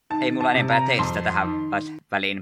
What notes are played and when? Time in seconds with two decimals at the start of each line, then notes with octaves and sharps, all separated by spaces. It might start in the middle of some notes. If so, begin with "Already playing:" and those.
0.10 D#3 A5
0.41 A5
0.55 C3
0.70 A#5
0.99 F2 C6
1.43 D#3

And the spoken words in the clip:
ei mulla enempää Talesista tähän väliin.